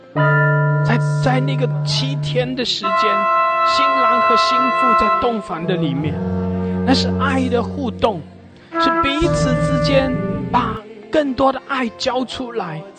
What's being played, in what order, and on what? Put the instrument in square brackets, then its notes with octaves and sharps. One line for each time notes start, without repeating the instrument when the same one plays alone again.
[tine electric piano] D3 D#5 B5 F6 A6
[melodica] F4 E5 E6
[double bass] E3
F#2
[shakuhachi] E4
[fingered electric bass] A#1 E2 D#3 [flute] D4
[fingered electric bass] B2 F3 G3
A#1 F#2 C3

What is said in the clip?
在在那个七天的时间。新郎和新妇在洞房的里面，那是爱的互动，是彼此之间把更多的爱交出来，